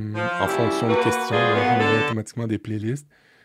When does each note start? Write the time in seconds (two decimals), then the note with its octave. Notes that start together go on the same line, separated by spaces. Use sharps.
0.15 F3
0.46 A#2 C#3 G3 E4 G4
0.89 A#3 F#4 B4
1.33 F3 G#3 B3 F4 G#4 D5
1.55 G#2 F#3 A#3 B3
1.80 D3 A4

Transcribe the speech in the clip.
en fonction de questions, il va générer automatiquement des playlists.